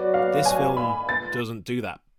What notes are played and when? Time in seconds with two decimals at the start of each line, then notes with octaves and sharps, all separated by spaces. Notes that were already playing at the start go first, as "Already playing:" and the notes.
Already playing: F#3 B3 F#4 B4 D5
0.14 F5
0.45 G#5
0.77 B5
1.09 F4 B4 A6